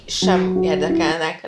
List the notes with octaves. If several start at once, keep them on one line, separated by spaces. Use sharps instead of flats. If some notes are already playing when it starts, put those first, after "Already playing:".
F#3
F#4
E4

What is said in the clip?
sem érdekelnek,